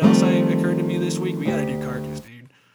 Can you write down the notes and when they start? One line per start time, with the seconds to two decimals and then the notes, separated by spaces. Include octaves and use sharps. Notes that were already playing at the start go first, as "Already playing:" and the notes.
0.01 D#3 F3 G3 A3 C4
1.45 D2 G4